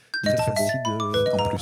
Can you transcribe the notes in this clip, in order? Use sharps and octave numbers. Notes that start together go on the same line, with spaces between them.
G6
D#5
A5
E5
A6
B5
D6
B4
D#5
A#5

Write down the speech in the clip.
très, facile euh, en à- plus.